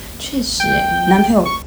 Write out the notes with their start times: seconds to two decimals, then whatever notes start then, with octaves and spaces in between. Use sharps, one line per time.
0.60 G5
1.45 C#6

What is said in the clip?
确实，哎，男朋友